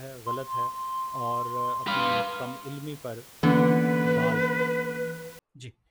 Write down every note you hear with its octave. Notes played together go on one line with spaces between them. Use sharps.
C6
B4 F5
D3 E3 A#3 B3 C#4 B4